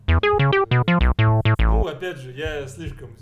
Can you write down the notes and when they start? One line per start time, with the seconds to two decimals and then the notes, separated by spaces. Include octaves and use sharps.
0.08 E2
0.23 G#4
0.39 C#3
0.52 G4
0.71 B2
0.88 F3
1.01 B1
1.19 A2
1.45 A2
1.59 A1